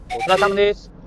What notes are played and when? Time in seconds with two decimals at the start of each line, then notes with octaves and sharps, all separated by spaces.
0.10 F#5
0.19 G5
0.28 C#5
0.37 G4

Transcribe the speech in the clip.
お疲れ様です。